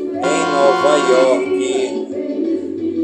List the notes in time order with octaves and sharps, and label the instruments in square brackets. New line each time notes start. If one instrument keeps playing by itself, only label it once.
[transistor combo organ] F3 F4 F#4 B4 C5 F5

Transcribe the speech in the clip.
em Nova York.